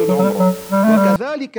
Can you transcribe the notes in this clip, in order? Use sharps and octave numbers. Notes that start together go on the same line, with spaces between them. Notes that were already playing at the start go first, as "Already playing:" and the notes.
Already playing: A4
F#3
F#3
G3
F#3
G3
A3
G3